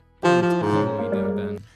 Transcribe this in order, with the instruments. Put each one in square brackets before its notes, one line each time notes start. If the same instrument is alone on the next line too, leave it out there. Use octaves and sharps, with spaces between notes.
[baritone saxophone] F3 [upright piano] G4
[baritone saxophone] F3
[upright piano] E4
[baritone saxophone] G#2
[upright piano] C#4
A#3
G3
G#3